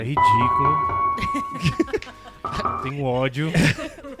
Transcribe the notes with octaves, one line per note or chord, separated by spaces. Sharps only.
B5
C#6
C#6
C#6
D6
C#6
D6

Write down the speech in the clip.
É ridículo. eu tenho ódio.